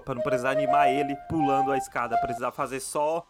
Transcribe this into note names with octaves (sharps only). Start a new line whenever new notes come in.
D#5
D#5
D#5
F5
G5
F5